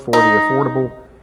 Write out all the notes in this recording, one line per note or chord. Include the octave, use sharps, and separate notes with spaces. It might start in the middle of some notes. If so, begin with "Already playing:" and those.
D#4